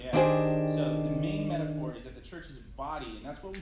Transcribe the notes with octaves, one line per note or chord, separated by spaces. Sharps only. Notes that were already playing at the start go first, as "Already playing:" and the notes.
D#3 D4 E4 G4 G#4 C5